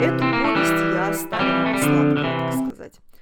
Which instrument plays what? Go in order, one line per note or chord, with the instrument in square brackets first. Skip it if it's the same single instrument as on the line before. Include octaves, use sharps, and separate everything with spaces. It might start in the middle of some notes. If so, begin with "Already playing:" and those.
Already playing: [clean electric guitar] C3 E3 [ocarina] E4
[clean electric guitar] C4
A#3
A3
E3 G3
A3
[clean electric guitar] E3 G3 [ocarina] C4
[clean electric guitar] A3
G3
D3 F3
D3
C3 E3
[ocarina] C4